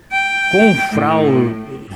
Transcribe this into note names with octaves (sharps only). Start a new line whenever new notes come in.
G5
A2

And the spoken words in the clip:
com fraude